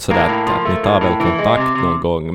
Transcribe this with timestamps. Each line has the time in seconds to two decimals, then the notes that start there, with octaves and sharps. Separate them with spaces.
0.10 A2 A#3
0.28 A2
0.47 F3
0.65 A3
0.83 A2
1.01 A2
1.20 E3
1.38 G#3
1.56 C3
1.75 C3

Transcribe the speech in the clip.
sådär att, att ni tar väl kontakt någon gång,